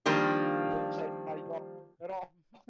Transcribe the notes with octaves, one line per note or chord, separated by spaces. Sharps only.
D#3 F3 G3 A#3 D4 F4